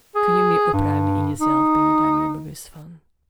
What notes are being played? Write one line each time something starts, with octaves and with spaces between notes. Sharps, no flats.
G#4
G2
D#4